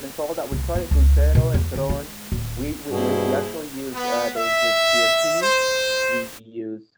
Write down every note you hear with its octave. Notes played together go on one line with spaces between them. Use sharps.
C2
C4
C#2
B2
E2
D2
G#3
D1
G2 B2 A#3 E4 G#4 C5
B3
E5
C5